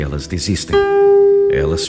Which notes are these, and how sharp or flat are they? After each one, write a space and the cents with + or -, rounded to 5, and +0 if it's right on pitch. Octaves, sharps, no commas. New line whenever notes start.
G4 +35